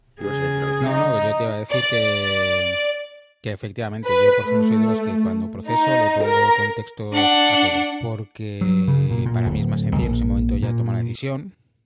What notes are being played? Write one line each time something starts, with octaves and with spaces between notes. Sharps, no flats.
C#3 G#4
D#4
D5
B4
A3
D#4
A#4
D4 F#5
F#3
C#3
A#2
A#2
D1
A#1
A#2